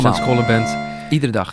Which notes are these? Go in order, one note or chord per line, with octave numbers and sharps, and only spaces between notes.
D2 F5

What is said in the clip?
aan het scrollen bent. Iedere dag.